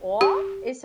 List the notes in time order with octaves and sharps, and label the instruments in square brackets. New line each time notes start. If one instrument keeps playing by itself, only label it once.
[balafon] G4